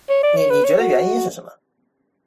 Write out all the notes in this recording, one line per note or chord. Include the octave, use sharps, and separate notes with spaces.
C#5
D5
C#5
B4
C#5
F#4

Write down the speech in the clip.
你你觉得原因是什么？